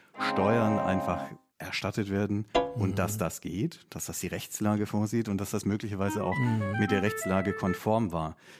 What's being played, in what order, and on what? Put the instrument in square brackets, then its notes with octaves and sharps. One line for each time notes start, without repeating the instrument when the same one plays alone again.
[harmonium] C#3 G#3 [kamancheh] C4 D#4
[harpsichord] C#4 D4 F4 B4 C#5
[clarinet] D#4
F#4
B5
D4
C#5
G5
C4
A4
E5
E5
A4
A4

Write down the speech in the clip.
Steuern einfach erstattet werden und mhm. dass das geht, dass das die Rechtslage vorsieht und dass das möglicherweise auch mhm. mit der Rechtslage konform war.